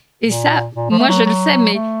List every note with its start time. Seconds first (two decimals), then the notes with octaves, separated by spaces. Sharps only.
0.24 A#2
0.74 A#2
0.91 F3
0.99 A3
1.08 F#3
1.25 F#3
1.74 A3